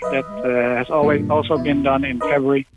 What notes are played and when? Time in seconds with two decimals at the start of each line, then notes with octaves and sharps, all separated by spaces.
0.02 B4 D#5 E5
1.02 G2 A#2 D3 D#3 D4
1.55 E2 B2 E4
2.21 D4 A#4 B4 D#5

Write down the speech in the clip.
Mm-hmm. That uh, has always also been done in February.